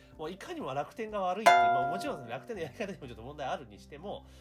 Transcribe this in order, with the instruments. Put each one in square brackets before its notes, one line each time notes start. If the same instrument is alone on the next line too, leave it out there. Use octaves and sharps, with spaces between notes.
[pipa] B2 F5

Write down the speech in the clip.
もういかにも楽天が悪いっていう、まあもちろん楽天のやり方にもちょっと問題あるにしても、